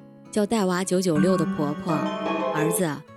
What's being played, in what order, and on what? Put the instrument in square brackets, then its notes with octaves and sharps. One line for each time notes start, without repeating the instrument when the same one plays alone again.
[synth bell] F#3 G3 C#6
[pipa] A3 D#5 [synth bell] D#4
[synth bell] A5 C6 G7
[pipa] E3 A3 [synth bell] G#4
[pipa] C5
[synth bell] A4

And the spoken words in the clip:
叫“带娃九九六的婆婆”，儿子，